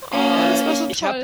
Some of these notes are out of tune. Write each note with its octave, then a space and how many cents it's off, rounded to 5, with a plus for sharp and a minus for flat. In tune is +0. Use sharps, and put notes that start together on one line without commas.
A#3 +0 C#4 +25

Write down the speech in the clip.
Oh, das Äh, war ich, so ich toll.